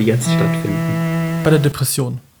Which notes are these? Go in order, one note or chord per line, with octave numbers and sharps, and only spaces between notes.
E3
E3